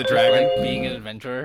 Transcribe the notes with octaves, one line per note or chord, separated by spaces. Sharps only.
C5
F5
G#4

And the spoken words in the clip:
Just, dragon. like, being an adventurer.